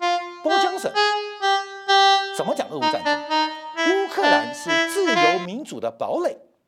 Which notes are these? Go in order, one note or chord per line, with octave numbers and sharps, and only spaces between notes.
F4
G4
G#4
G4
G4
D#4
D4
D#4
E4
D4
E4
E4
F4